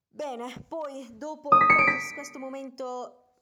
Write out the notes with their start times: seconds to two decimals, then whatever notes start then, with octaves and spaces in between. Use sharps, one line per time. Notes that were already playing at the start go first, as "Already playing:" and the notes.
1.52 D#6
1.61 B6
1.70 C#7
1.79 D7
1.87 B6